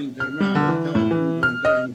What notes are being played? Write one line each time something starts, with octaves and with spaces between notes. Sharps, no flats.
F6
G3
D3
E3
A2
E3
F6
D#5